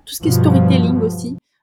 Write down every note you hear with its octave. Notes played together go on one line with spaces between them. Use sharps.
G2 B2 F3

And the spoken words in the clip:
Tout ce qui est storytelling aussi,